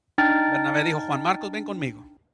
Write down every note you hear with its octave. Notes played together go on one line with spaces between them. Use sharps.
D4 D#4 G5 F6 A6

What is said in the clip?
Bernabé dijo, Juan Marcos, ven conmigo,